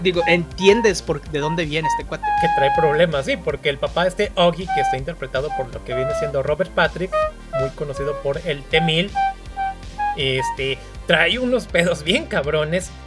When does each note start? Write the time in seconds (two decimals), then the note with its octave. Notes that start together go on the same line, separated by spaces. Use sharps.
0.20 G#5
0.61 A#5
1.42 A#5
1.84 A#5
2.24 G#5
4.69 G5
5.50 G5
5.91 E5
7.13 D#5
7.54 E5
7.95 C#5
8.76 G5
9.16 G5
9.58 G5
9.99 G#5
10.39 A#5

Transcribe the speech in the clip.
Digo, entiendes por, de dónde viene este cuate. Que trae problemas, sí, porque el papá, este Oggy, que está interpretado por lo que viene siendo Robert Patrick, muy conocido por el T-1000, este, trae unos pedos bien cabrones.